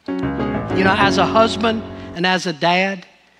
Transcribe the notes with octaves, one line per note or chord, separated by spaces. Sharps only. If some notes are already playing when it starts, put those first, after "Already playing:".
F#3 C#4
C#2
B2 G#3 C#4 G#4
A1
G#2 F#3 C#4 G#4
F#1
C#3 F#3 C#4